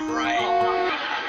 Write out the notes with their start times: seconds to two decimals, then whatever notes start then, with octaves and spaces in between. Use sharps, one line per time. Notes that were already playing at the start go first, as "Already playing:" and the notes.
Already playing: D#4
0.08 A#3
0.24 C4
0.39 A#3 F#4
0.61 A#3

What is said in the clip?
right. Oh, Mongo.